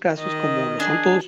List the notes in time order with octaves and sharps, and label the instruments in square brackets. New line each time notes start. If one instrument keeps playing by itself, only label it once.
[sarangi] D#3 [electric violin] D#5
[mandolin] D4 [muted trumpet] G#4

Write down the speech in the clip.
casos como lo son todos